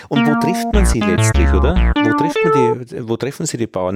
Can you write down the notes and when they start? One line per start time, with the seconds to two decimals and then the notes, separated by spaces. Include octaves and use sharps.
0.16 A#3
0.74 A#1
1.01 G#3
1.18 A2
1.34 C#2
1.76 A#1
1.96 D4
2.36 A4